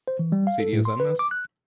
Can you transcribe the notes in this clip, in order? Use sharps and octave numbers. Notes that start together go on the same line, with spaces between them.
C5
E3
G3
F5
A4
A2
C6
B4
D6
F#6